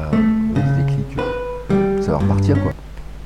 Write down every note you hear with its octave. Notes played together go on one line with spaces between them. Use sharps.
A3
C#3
B4
G3
G2
C#4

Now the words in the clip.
vous voyez ce déclic, ça va repartir quoi.